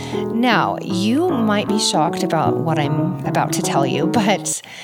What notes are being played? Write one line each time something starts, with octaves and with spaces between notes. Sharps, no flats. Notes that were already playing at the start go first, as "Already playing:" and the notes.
Already playing: E1
G#3 F#4 A4
E3
A2
A1
A3 D#4 F#4
D#4
F#3
E4
B2 D#4 F#4
E4
C#2
D#4
D#2 E4
E4
F#3
E4
B4
D#3 A4 C#5